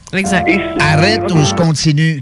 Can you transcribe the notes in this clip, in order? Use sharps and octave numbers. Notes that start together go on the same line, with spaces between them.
F1 F2 D3 G3 F4
E4
G1 G2 F3 A3 F4
G1 G2 F3 A3 G4
A4